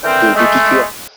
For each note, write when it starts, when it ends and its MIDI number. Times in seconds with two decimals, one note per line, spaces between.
0.03 0.30 50
0.03 0.30 52
0.03 0.30 60
0.03 0.30 70
0.03 0.30 79
0.34 0.81 56
0.34 0.81 57